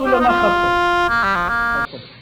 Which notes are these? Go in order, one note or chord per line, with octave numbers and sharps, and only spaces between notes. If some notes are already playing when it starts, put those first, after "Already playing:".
G4
F4
D#4
F4
A#3
G3
F3
A#3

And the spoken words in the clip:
ولا ما خصص؟ خصص.